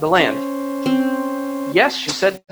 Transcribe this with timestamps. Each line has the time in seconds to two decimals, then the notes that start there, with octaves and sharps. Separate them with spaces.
0.20 C#4 C5
0.86 C4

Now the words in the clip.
the land? Yes, she said,